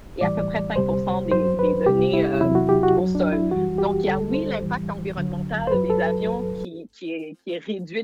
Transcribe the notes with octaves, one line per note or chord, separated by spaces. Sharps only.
A2 E3 G3 D5
D2 C3 G3 C5
G2 F#3 C5
B4
C2 C3 G3 G4
E4
E2 C3 F#3 E4
F#4
G4
F#4
F#2 F#3
D4
E4
F#2 E3 G3 F#4
G4
D2 D3 G3 A4
C5
A2 E3 G3
D2 D3 F#3
C5
G2 F#3 B4
A4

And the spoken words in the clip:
et à peu près 5% des, des données euh, au sol. Donc, il y a, oui, l'impact environnemental des avions qui, qui, est, qui est réduit